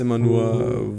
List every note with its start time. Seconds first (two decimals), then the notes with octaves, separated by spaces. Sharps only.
0.21 B2
0.51 B2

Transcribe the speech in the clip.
immer nur